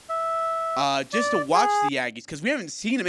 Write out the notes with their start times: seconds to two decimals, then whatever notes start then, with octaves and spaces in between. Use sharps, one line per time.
0.09 E5
1.13 D5
1.54 G#4